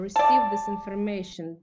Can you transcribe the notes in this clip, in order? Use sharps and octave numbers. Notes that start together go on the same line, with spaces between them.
D5 A5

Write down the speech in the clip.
received this information.